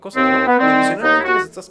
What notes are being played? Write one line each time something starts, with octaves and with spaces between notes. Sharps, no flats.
D#2 C4
B3
D#3 G3 C4
D#2 D#4
E4
F#4